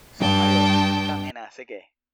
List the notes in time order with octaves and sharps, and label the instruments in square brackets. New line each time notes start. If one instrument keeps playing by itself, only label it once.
[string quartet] G2 G5 A5